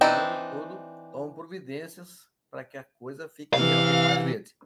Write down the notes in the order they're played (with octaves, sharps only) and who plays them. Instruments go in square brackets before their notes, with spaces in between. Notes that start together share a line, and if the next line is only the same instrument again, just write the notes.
[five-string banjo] E3 C4 D4 D#4
[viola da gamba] C3 E3 [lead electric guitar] F5